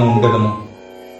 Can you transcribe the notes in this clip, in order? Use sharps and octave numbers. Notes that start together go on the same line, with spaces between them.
A#5
G#5
G#4
C6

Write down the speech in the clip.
ఉండెదము.